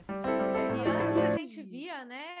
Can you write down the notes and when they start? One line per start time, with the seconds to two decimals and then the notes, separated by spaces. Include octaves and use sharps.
0.09 G3
0.24 C4 E4 A4
0.39 G3
0.54 C4 E4 A4
0.70 A2
0.85 F3 A3 D4
1.00 A2
1.15 F3 A3 D4